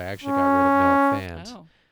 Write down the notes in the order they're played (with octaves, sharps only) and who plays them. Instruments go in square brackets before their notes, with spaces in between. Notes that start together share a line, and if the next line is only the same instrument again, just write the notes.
[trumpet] C#4